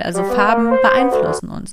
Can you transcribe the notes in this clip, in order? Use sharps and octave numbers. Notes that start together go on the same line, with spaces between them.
G3
B3
A#3
C5
B3
D2
D2